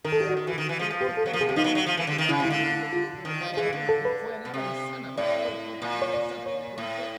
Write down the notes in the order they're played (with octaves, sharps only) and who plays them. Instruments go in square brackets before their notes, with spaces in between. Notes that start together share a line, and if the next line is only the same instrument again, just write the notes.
[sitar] D#3 [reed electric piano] A#4
[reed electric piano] A4
G4
F#4
[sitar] D#3
E3
D#3
E3
F3
F3
[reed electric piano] G4
A4
[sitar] F#3
[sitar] F3 [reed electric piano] A#4
[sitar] B2 [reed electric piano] G#4
[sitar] C3 [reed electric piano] G4
[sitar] F3 [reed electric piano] D#4
[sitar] F#3
F#3
F3
E3
D3
D#3
[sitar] C#3 [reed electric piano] E4
[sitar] C3
[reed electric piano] E4
[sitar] D3
[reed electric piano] E4
F4
[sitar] D#3
F3
F3
[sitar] E3 [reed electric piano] G#4
[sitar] D3
[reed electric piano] A4
B4
[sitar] B2
C3
[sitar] A2 [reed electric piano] D5
[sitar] A#2
[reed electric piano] C#5
D5
C#5
[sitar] A2